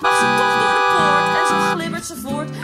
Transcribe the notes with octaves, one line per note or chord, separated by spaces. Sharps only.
G4 B4 G#5 D6 D#6 F#6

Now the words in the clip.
Mag ze toch door de poort en zo glibbert ze voort.